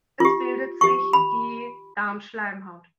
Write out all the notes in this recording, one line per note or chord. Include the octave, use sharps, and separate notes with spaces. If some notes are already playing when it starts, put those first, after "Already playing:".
F4 G4
G4 C#6
B5